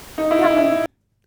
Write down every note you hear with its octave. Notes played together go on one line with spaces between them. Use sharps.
D#4
E4
E4
E4